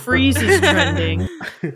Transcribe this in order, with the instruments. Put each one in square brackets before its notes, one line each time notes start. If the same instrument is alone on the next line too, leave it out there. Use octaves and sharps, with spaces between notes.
[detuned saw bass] F2
F#2